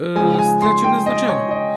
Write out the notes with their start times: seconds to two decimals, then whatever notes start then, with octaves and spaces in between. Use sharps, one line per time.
0.15 G#3 G#5
0.18 C#3 F3
0.39 G#5
0.62 C6
0.84 G5
1.06 D#5
1.29 C#5
1.51 D#5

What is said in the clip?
stracił na znaczeniu.